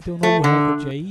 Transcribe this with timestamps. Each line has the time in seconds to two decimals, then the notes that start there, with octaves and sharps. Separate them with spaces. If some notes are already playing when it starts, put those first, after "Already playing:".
0.23 A3
0.44 D3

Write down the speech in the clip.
ter um novo recorde aí